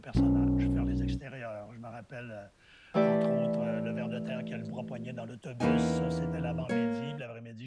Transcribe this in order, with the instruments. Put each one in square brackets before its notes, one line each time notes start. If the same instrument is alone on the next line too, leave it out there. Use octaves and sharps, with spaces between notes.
[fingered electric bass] B1 G3 C#4
[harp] E3 A3 G4 D5 E5
[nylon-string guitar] E2 E3 A#3 C#4 D#4 G#5
A#3 C#5